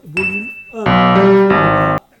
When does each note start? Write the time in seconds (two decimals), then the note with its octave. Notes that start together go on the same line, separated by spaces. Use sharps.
0.17 E7
0.86 B1
1.15 G3
1.50 G#1